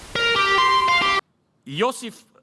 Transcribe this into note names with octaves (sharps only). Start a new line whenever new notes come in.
A#4
G4
C6
F5
G4